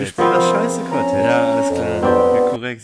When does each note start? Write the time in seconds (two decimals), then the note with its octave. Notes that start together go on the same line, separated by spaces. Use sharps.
0.18 C3 F3 G#3 B3 C4 A#4
0.91 C#4 A#5
1.70 F2
2.03 B3 C4 D4 G4